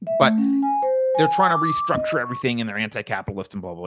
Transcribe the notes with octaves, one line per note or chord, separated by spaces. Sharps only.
E5
A3
C#4
G#5
C5
G#5
D6
D#5
C#6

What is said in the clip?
but they're trying to restructure everything and they're anti-capitalist and blah blah.